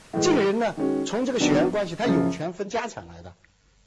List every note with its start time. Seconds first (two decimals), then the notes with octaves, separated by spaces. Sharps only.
0.13 A2 E3 G#3
0.77 D#3 G#3 C#4 F#4
1.40 G2 D#3 F#3 B3 D4
2.04 F#2 C#3 F3